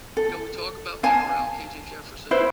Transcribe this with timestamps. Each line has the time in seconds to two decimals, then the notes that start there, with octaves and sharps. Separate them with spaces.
0.17 A4
1.03 F5 G#5 A5
2.31 E4 B4 C5